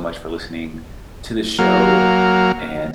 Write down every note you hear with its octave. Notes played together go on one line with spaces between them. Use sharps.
F#3 A#3 F5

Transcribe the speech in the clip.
much for listening to the show and